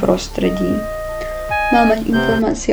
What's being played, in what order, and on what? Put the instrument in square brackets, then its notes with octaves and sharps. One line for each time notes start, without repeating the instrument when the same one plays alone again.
[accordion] D#5
[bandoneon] G#5
[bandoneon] C3 G6 [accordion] B3